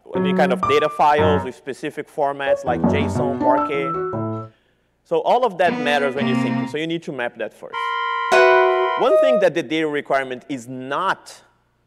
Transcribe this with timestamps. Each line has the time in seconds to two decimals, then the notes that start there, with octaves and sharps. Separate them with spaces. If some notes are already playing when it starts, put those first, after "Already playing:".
0.15 F#3
0.63 D6
1.18 F#2
2.47 C#5
2.66 E2
2.84 F#2
3.00 G2
3.15 B2
3.41 D4
3.57 E6
3.74 E3
3.94 F#4
4.13 A2
5.66 B3
6.16 C3 A#3
7.73 A#4 B5 C6
8.32 F#4 B4 E5 F#5
9.08 D#5 D#6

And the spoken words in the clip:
any kind of data files with specific formats like JSON, Parquet? So all of that matters when you're thinking, so you need to map that first. One thing that the data requirement is not